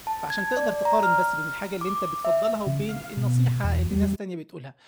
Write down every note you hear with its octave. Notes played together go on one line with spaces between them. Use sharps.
A5
G#6
D5
A#5
F6
D6
E5
C#3
F5
B2
E2
G3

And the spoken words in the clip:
فعشان تقدر تقارن بس بين الحاجة اللي أنت بتفضلها وبين النصيحة اللي ناس تانية بتقولها.